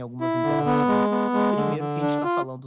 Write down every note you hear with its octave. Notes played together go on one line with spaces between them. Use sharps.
E4
D3
B3
G#3
B3
G#3
D3
D3
D4
F4